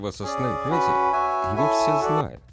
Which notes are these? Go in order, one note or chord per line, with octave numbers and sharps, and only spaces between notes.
C#4 G#4 D5
C#4 F#4 B4
F#4 C#5 E5 G#5
E4 A4 C#5 E5 G#5
F#4 A4 D5